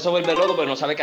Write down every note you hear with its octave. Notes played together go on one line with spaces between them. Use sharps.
G#4
G4
C5
D5
C5